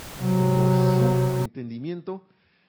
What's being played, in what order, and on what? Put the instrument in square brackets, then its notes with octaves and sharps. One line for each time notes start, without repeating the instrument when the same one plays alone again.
[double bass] C3 F#3